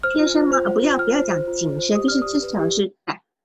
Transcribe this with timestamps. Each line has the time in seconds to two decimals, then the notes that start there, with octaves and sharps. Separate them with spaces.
0.03 C5 F6
0.19 F4
0.35 F4
0.52 C5
0.67 C5
0.84 F4
0.99 F4 F6
1.15 C5
1.31 C5
1.47 F4
1.63 F4
1.79 C5
1.94 G4 D#6
2.08 D5 F6
2.22 G4 D#6
2.43 B4
2.59 G4